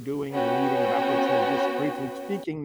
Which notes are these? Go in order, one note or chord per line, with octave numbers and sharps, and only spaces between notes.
B3 C#4 F#4 G5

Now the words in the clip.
doing and leading, about which we're just briefly speaking